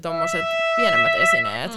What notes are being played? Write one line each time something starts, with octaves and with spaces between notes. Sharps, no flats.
E5